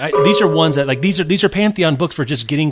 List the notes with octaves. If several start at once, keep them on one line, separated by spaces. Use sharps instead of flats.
G#4 A4 C5 C#5 B5 D6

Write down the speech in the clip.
I, these are ones that like these are these are pantheon books for just getting